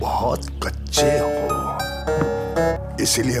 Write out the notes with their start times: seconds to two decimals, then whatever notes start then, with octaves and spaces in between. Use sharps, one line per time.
0.97 D3
1.50 D#6
1.80 G5
2.07 D#3
2.56 E3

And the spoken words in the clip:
बहुत कच्चे हो। इसीलिए,